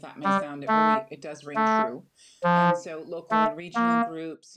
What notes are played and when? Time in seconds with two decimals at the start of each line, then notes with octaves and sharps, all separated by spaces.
0.24 G3
0.68 A3
1.56 A3
2.44 F3
3.31 A3
3.75 A#3